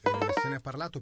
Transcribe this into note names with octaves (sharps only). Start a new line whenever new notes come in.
B4
A#3
A4
C#5
A#4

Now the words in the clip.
Eh, se ne è parlato